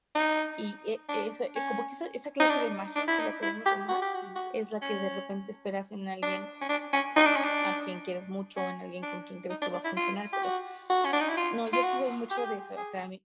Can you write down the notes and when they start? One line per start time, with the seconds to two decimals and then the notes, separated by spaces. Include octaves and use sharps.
0.15 D#4
1.08 D4
1.55 C#4
2.39 D#4
2.49 D4
2.95 D4
3.08 E4
3.19 D#4
3.42 E4
3.66 G4
3.88 F#4
4.01 G4
4.14 F#4
4.35 F#4
4.82 C#4
6.22 D4
6.61 C#4
6.69 D4
6.93 C#4
7.16 D#4
7.25 D4
7.36 C#4
7.44 D4
8.56 C#4
9.02 D4
9.50 D#4
9.61 D4
9.73 D4
9.84 E4
9.96 F4
10.33 G4
10.43 F#4
10.90 F#4
11.05 C#4
11.13 D4
11.20 D#4
11.29 E4
11.37 F4
11.72 F4
11.83 F#4
12.30 G4
12.37 G#4
12.44 G4
12.77 G#4